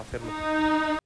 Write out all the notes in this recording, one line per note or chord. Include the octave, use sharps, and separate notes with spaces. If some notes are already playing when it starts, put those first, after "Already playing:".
D#4